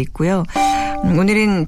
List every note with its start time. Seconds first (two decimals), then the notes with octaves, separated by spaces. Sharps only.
0.55 D4 G5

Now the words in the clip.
있고요. 음, 오늘은